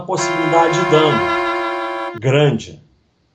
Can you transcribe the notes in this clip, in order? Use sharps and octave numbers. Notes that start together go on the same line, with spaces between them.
E4 F4 C#5 G5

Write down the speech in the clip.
possibilidade de dano grande